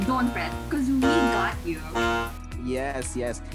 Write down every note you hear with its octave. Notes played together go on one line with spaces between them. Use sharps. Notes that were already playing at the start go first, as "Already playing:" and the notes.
Already playing: A#2
A#2
A#2